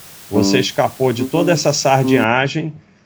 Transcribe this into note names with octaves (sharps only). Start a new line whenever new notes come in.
G2
C3
D3
C3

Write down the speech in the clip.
você escapou de toda essa sardinhagem